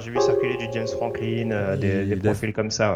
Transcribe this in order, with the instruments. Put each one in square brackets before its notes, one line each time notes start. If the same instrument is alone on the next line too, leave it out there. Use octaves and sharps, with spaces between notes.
[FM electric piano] F4 G4 G#4 C5 C#5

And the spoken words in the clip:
J'ai vu circuler du James Franklin, euh, des, des des- profils comme ça.